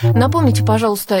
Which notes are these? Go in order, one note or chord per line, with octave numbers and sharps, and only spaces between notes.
A#2
G#2
G2
G#2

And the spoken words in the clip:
напомните, пожалуйста,